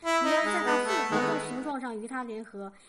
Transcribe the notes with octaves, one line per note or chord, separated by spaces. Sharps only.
E4
D#4
G#3
B3
A3
D#3 G#3 B3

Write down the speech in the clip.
也要在他复活的形状上与他联合，